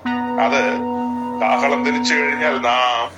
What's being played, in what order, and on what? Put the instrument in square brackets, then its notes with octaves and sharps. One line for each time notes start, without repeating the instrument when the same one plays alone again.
[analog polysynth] B3 A#5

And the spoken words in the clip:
അത് കാഹളം ധരിച്ചു കഴിഞ്ഞാൽ നാം